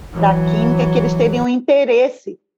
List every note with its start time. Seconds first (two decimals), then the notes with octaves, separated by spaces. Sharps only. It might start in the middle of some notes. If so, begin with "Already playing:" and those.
0.13 E3 F#3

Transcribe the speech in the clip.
da química que eles teriam interesse